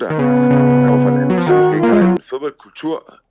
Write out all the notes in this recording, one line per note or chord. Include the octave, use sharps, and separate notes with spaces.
D#3
C#3 B3
C#3
F#3
F3
D#3 F#4
A#3 F4
G#3
F#3